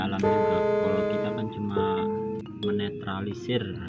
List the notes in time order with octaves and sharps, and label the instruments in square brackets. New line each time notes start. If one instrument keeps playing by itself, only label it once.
[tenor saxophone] G#3 [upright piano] A4
[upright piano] A4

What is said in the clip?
alam juga. Kalau kita kan cuma menetralisir